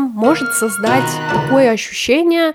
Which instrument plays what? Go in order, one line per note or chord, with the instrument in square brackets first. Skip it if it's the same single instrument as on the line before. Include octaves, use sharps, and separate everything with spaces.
[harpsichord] A#3 D#5 [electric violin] C#6 F6
[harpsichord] B2 F4 [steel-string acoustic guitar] D#3 C4 [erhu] A#5 [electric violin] B5 F#6
[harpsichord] C#2 D5 E5